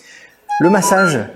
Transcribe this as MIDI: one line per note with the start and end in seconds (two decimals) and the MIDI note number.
0.49 0.61 80
0.63 0.80 81
0.82 0.93 83
0.96 1.07 89